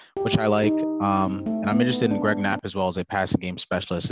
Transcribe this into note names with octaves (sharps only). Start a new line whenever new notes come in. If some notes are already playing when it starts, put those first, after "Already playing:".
G4
D#4
C4
A3
B3
D4